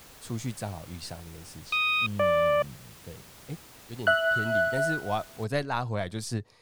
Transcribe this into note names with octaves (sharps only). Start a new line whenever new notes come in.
D#6
D5
E5 F#6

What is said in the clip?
出去正好遇上这件事情，嗯嗯嗯嗯，对，哎、欸，有点偏离，但是我我再拉回来，就是